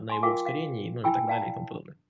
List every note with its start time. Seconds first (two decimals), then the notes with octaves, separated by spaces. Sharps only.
0.09 G#5 A5 C6
0.23 F4 A#4 F5 G5 D6
0.46 F5
1.04 E4 G5 G#5 B5 E6
1.27 B4 D5 F5 G5 A5 A#5